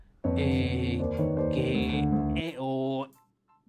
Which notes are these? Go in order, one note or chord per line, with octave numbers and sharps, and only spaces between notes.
F2 B4 C#5
D3
F2
D3
D#2 C5 D5
D#3 B4 C#5
D#2 C5 D5
D#3
D2
D3
D2